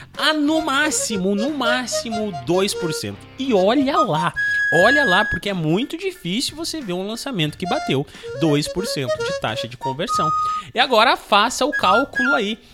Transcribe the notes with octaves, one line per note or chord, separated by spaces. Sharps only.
C#5
D#5
F5
C#5
A#4
C#5
A#4
C#5
D#5
D#5
F5
F5
C#5
A#4
C#5
D#5
D#6
A#5
G#6
F5
A#4
C#5
D#5
C#5
A#4
C#5
D#5
A#4
C#5
C#5
A#5
D#6
G#6
D#6
F6
G#6
F6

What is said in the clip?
a no máximo, no máximo 2%. E olha lá. Olha lá, porque é muito difícil você ver um lançamento que bateu 2% de taxa de conversão. E agora faça o cálculo aí.